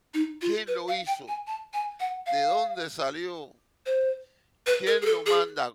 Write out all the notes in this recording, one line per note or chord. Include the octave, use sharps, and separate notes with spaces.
D#4
F4
B4
F5
G5
G#5
A5
G#5
F#5
F5
C5
B4
A#4
G#4
A4
G#4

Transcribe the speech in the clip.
¿Quién lo hizo? ¿De dónde salió? ¿Quién lo manda?